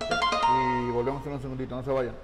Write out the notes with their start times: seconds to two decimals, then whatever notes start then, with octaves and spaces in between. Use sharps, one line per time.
0.01 E5
0.11 F5
0.22 C6
0.32 D#5
0.43 A#5